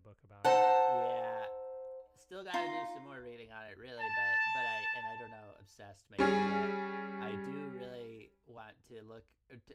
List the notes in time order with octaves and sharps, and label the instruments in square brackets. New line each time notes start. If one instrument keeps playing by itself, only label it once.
[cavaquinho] D#4 A4 F#5 [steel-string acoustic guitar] C5 A5
[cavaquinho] D#4 F4
[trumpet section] A5
[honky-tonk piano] G3 C#4 G#4